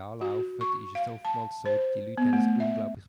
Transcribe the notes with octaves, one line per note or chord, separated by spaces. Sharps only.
F#4
C#6
F5
A5
C5
B3
A3
E5